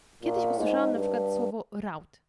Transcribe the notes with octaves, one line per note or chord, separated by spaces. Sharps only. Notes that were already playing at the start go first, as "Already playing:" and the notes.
A#2
G#2
G2